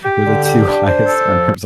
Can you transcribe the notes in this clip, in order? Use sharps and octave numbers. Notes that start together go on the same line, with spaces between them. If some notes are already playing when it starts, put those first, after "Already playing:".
G4
D3
G4
D4
C5
A4
F3